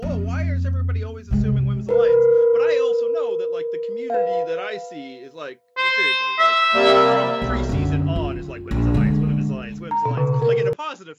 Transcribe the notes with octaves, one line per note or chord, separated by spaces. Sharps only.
F2 A#3
C3 G#3
A#4 B4
B4 F5
C5
E5
C3 G3 A#3
B1
F#2 D3
F4
A#1
D3 G#3
A#5
B2
C#3
A#4